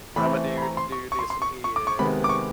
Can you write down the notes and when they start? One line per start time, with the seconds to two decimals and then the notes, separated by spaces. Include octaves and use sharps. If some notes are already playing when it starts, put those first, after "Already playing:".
0.16 E3 A3 C4 B5
0.58 B5
0.62 A#5
0.77 C6
0.92 C#6
1.12 C#6
1.19 C6
1.30 C6
1.42 C#6
1.64 C#6
1.76 D6
1.87 C#6
1.99 C3 D#3 G#3 B3 B5
2.24 D6
2.29 C#6